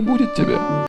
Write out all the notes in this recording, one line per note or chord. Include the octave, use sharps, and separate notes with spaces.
D4 D5
F#3
D4
D3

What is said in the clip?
будет тебе.